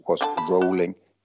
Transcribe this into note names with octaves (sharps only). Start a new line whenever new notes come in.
D3 G5 A5
A5 B5
F#4